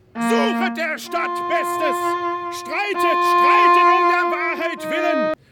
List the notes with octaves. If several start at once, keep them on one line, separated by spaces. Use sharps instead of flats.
A#3
F4
F4
D#4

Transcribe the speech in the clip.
Suchet der Stadt Bestes. Streitet, streitet um der Wahrheit willen.